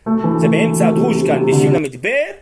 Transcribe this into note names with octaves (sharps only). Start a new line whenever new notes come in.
A3
E3
A3
E3
A3
C3
C3
C3
D3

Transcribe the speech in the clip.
זה באמצע הדרוש כאן, בשל"ב,